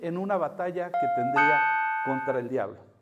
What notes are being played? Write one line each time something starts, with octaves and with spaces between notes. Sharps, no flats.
F5
A5 D#6 F#6 G6 C#7